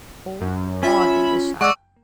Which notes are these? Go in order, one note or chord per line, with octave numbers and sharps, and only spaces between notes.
F#2
C#4 F4 E5 B5
G#3 D5 F#5 C#6 D6 E6